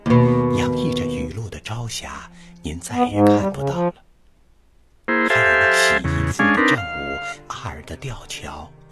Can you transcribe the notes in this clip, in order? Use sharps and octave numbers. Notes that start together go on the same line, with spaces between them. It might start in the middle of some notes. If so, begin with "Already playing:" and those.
D#2 B2
B3
G#2
G3
C#3
F3
A#3 E4 G#4 C5
G4 A4 C5 E5 F5 G#5
E2 C#3
G#3 C#4 D4 F5 G#5
C4 D4 D#4 A#4 B4
F5